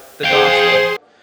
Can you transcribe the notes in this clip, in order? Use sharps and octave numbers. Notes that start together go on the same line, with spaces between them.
G#4 C5 F5 G5 C6